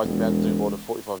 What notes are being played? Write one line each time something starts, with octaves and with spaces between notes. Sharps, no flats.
E1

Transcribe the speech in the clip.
hasn't been able to do more than forty five